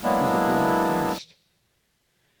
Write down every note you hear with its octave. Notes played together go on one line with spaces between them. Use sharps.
F#3 G#3 A#3 B3 D4 E4